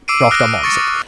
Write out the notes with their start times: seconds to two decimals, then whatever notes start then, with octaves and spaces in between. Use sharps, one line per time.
0.08 D6 E6 C7 D7 D#7
0.31 D#6 F6 F#6 A#6 D7
0.63 C#6 A6 C#7